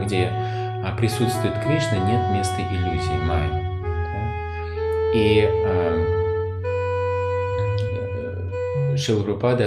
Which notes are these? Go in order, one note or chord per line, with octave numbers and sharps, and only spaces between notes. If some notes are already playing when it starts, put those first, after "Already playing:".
Already playing: F#4
A2
F#4
G#4
F#4
E4
E4
F#2 F#4
E2 G#4
A4
F#2
B4
F#2
G#2
F#2
F#2
B4
C#3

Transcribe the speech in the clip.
где а присутствует Кришна, нет места иллюзии, майя. Да? И а, э, Шилрупада